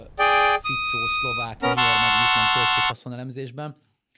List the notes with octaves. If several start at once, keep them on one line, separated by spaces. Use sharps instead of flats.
G#4 D5 G5
D#6
B3 C#4 A#4 A#5
F#5 A5 C6 C#6 E6 F6